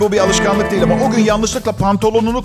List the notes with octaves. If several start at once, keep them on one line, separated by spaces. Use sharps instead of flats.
F3 A3 E4 A4 D5
C3 E3 A3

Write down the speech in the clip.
bu bir alışkanlık değil ama o gün yanlışlıkla pantolonunu